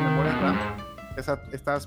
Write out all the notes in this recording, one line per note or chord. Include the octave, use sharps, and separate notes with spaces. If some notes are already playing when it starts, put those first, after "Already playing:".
Already playing: D#3
B2
F#2
G#2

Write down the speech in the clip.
memoria RAM, estás